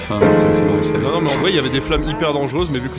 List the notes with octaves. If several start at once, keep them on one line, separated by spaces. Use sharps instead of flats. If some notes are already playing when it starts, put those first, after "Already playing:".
D#3 F3 G#3 A3